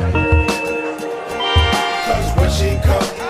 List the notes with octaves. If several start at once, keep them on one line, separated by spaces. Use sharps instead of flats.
D#4 A#4 C#5 E7
G4 A#4 B5 G7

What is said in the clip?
Cause when she come,